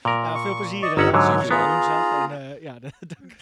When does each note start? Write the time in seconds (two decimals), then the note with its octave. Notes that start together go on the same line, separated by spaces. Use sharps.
0.05 A#2 A#4
0.35 C#6
0.82 D5 D#5 C#6
0.97 G1 C#4 D#5 F#5 A#5 E6
1.14 G#2 D3 F#3 C#5
1.51 B3 F4 G#4 A#5